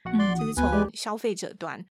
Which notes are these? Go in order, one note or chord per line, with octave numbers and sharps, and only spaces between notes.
A#1 F#4 F#5
D5 C6
D#6
D2 B3 B4 G#5
G#3 G4 D5